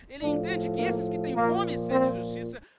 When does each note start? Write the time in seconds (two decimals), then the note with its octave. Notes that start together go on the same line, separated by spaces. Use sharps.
0.20 A2 F3 D4
0.78 A#3
1.35 A#2 F3 A#3
1.91 C4